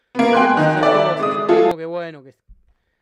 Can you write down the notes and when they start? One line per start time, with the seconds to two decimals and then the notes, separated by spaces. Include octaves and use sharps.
0.15 A#3 B3
0.33 G5 G#5 C6 F#6
0.57 D#3 D#4
0.81 A4 D5 E5
1.20 G#3 D#6
1.49 G#3 A3 F4 G#4 A4